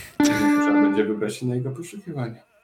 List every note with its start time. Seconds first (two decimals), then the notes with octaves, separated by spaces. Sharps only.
0.20 D4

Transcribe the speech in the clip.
Później trzeba będzie wybrać się na jego poszukiwanie.